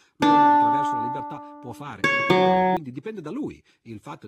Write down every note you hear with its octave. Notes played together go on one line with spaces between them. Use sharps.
D4
C#5
F#3